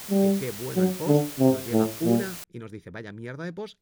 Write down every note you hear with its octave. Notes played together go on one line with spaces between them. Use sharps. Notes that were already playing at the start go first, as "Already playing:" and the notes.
G3
F#3
D3
C3
A2
A#2